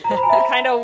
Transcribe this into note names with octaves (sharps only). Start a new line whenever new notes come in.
A#5
C5
B5
G#5
E5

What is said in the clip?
it, it kind of